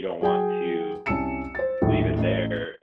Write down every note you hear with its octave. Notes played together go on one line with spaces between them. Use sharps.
F#3 G#4 G5
C2 C#4 A5 E6 C#7 E7
C5 A6
A#1 D#2 A2
A1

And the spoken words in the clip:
don't want to leave it there